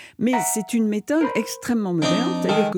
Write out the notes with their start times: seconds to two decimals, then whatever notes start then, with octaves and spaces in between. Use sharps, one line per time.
0.33 E5 F#5 A#5
1.21 A#4 C5 B5
2.02 F2 C4 D4 D#4
2.49 D#3 G#3 G#4 A4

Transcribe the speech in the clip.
Mais c'est une méthode extrêmement moderne, c'est-à-dire que